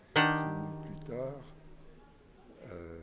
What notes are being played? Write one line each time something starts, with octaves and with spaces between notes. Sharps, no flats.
D#3 D4 G4 F#5 G5